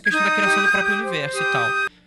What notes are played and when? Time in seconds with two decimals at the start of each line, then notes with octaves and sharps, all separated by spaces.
0.05 G#6
0.11 D#4 D#6 G6
0.42 G4
0.73 G4
1.04 C5
1.34 G4 D#6 G6
1.66 G4